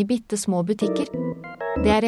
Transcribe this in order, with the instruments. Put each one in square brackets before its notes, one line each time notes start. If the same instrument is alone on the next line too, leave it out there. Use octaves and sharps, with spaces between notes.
[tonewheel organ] F#3 D#4 E4 A4 A#4 D5
E3 B3 C4 B4
F5 C6
A#4 C#5 E5 G#5 A#5
D#2 C4 C#4 D#4 B4 E6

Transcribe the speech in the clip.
i bitte små butikker. Det er